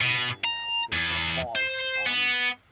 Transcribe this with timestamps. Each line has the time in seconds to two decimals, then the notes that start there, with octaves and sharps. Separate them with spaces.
0.01 B2
0.45 A#5
0.92 E2
1.56 C5
2.06 B3